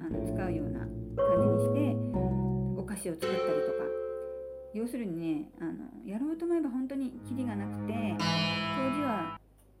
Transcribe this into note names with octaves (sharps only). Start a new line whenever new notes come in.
A#1 A2
B4 C#5 C#6
A2 G#3 B3 B4
C2 F#3 E4
C4 F#4 A4
G#2
E3